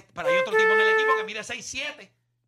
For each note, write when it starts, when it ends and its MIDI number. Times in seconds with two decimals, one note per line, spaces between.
0.25 0.41 72
0.52 1.22 69